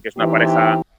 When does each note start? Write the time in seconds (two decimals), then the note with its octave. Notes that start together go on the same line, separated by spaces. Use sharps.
0.18 E3 B3 C4 D#4 G4